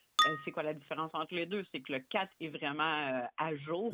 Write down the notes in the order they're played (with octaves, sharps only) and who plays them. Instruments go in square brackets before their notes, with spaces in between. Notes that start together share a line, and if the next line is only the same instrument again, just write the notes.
[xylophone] D#6 A#6